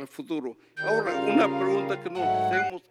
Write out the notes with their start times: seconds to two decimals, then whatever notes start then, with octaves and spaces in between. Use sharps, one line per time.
0.77 D#3 G3 G6
1.06 C#3 G3 F4 A#4 F5
2.15 G#2 F#3 A3 F#5
2.53 F#6 C7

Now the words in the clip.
el futuro. Ahora, una pregunta que nos hacemos